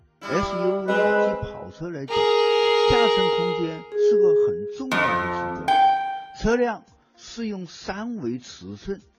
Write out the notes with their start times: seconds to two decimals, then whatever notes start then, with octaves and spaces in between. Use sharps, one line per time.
0.21 G3 E4
0.88 G#3 C4 B4 D#5
2.09 G#4 A#4
3.92 G#4
4.91 F2
5.68 G5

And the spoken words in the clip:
SUV 及跑车来讲，驾乘空间是个很重要的指标。车辆是用三维尺寸